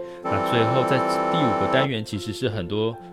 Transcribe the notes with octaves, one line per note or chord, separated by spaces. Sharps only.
E3 G3 C4 A4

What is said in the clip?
那最后，在第五个单元，其实是很多